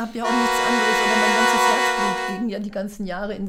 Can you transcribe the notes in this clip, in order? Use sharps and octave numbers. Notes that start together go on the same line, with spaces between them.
A#3 F#4 B4